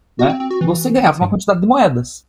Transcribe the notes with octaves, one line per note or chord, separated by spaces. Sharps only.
F#4
C4
C4
F#4
E3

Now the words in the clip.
né? você ganhava Sim. uma quantidade de moedas.